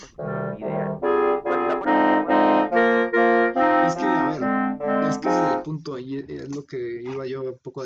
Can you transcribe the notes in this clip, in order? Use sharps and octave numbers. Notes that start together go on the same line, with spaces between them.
D2 C3 D#3 G3
D2 C3 D#3 G3
D3 G3 C4 F4 G#4
D3 G3 C4 F4 G#4
D3 F3 G#3 C4 D#4
D3 F3 G#3 C4 D#4
F3 A#3 F4 A#4
F3 A#3 F4 A#4
F3 C4 D#4
F3 C4 D#4
D3 G#3 C4
D3 G#3 C4
F3 G#3 C4 D#4